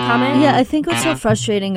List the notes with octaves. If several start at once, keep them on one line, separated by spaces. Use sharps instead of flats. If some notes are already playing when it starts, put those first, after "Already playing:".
Already playing: B2
A#2
C3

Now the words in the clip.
comment? Yeah, I think what's so frustrating